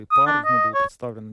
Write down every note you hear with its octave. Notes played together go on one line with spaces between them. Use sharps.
D#6
D4
D#5
C#5